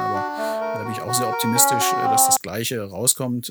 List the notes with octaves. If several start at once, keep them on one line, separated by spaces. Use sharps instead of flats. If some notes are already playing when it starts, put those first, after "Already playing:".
Already playing: F#4
D4
A3
A#4
F#4
F#4
A#4
C#4
F#4
C4